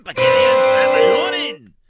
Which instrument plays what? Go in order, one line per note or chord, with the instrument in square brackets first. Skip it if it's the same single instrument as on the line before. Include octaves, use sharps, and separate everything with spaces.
[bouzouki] C4 [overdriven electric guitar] D4 B4 [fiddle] C5
[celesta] A#4